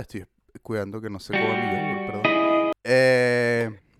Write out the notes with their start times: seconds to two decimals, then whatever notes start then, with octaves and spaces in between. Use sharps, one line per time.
1.33 G3 F#4
2.25 E4 G#4 D#5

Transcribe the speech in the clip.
Estoy cuidando que no se coma mi yogur, perdón. Eh,